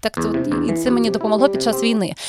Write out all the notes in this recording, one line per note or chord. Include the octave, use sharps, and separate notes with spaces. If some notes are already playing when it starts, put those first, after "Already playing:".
E2 E4
C3
D4
E2
E3 E4
E2 F#4
C3 G4
E4 G4
G3
C3
C4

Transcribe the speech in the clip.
Так це от і це мені допомогло під час війни,